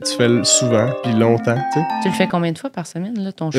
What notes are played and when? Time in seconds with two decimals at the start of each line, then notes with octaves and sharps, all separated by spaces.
0.02 D4 C5
0.19 G4 D5
0.36 G4 D#5
0.48 D#5
0.54 D4 D5
0.71 G4 C5
0.88 G4 D5
1.04 A3 F5
1.21 C4
1.39 C4
1.56 F4 G5
1.73 C4 A#5
1.90 A3 A5
2.08 C4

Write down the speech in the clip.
fais souvent, puis longtemps, tu le fais combien de fois par semaine, là, ton show?